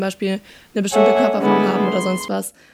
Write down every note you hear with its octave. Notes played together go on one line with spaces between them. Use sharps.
A#3 A4 C#5 E5 F#5 G#5
D3 G#3 B3 E4
C6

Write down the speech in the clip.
Beispiel eine bestimmte Körperform haben oder sonst was.